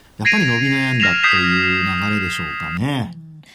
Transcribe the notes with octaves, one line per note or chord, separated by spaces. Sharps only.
G#6 A#6 C7 D7 D#7 F7
F6 A#6 C7 E7 F7
D#6 G6 B6 C7 E7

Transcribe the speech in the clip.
やっぱり伸び悩んだという流れでしょうかね。